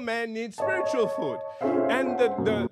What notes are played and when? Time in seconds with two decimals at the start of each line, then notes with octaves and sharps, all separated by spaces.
0.58 C#5 D#5 A5
1.61 C#4 F4 G#4 C5 E5 F5
2.06 C5 F#5
2.38 F#2 A#2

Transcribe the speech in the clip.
man needs spiritual food. And the, the,